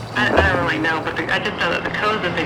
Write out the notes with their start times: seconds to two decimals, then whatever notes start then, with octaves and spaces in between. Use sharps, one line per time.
0.17 B2
0.27 A2
0.37 E2
0.46 C#3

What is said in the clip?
I, I don't really know, but the, I just know that the codes that they